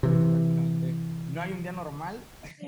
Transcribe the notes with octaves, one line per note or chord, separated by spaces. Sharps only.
C3 E3